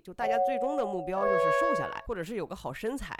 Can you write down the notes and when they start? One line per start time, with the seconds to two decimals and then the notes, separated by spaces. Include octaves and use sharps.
0.21 C#5 F#5
1.17 B4 C#5 E5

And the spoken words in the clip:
就大家最终的目标就是瘦下来，或者是有个好身材。